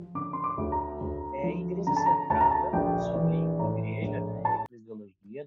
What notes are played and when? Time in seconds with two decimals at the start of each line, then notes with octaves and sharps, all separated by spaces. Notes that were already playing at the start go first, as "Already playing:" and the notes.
Already playing: F3
0.15 D3 D6
0.33 C6
0.44 D6
0.58 D2
0.72 A#5
1.01 D2
1.43 F3
1.87 D3 A#5
1.97 A5
2.06 A#5
2.30 D2 A5
2.41 A#5
2.51 A5
2.73 A#1 G5
3.15 E3
3.59 A2 A#5
4.02 A#1
4.45 A5